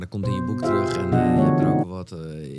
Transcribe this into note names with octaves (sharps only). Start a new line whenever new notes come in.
B2 C5
F4 G4 G#4 C5 E5 F5
B2 F3 D4 G#4 D#5 F#5
D3 E3 A3 C#5
C4 D4 D#4 F#4